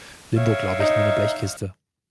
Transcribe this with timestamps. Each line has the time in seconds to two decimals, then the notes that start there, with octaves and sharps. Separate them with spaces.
0.36 C#5 E5 F5
0.80 D#4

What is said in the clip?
Limburg, glaube ich, nur eine Blechkiste.